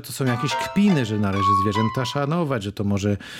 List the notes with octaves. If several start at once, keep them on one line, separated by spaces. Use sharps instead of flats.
B3 A5 D6
A#4 C5 E5 A#5
E6
D5 F5 A5
C#6 D6
B5 C6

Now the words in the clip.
to są jakieś kpiny, że należy zwierzęta szanować, że to może